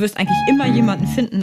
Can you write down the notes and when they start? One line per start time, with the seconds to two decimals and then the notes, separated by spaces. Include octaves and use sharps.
0.27 D2 G#5
0.63 C3 D#3 G3
0.99 D2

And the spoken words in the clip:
wirst eigentlich immer jemanden finden,